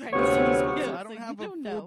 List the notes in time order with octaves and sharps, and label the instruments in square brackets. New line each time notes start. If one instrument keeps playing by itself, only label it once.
[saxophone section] D2 C3 F3 B3 C#5